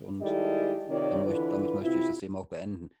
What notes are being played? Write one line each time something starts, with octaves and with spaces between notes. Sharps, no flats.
D#3 G3 G#3 E4 A4 D#5
C3 D#3 F4 C#5 D5
D3 E3 F4 B4
C3 E4 F4